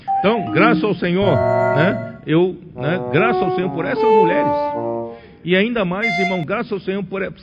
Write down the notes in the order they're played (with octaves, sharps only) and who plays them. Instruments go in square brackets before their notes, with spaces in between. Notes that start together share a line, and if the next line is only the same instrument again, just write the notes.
[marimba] G5
F5
D#4
F3
[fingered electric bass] A#2 [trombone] F#3 [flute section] D#5 E5 F6
[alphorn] B2
F#4
C#3
A4
D4
A#2
[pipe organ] F5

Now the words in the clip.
Então, graças ao Senhor, né? Eu, né, graças ao Senhor por essas mulheres. E ainda mais, irmão, graças ao Senhor por,